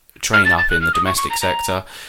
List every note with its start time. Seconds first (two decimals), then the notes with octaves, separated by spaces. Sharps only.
0.33 F6
0.45 A6
0.58 A6
0.70 F#6
0.81 F6
0.94 D#6
1.06 C#6
1.17 C#6
1.30 A#5
1.41 A#5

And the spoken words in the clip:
train up in the domestic sector.